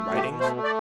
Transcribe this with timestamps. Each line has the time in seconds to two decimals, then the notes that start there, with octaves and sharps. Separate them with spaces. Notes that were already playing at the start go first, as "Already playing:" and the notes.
Already playing: A3
0.08 B2
0.16 G4
0.24 B2
0.40 A3 C5
0.56 A3
0.64 D5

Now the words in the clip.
writings,